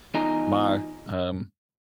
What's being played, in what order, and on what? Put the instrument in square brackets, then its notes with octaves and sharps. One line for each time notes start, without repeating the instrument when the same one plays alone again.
[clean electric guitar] E2 D#4 F4 D#5 G#5 A#5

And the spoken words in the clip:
Maar ehm,